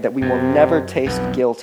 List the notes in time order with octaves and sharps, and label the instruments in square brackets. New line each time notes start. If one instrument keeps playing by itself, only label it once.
[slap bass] F#2 [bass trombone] C3
[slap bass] B1 F2 [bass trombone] B3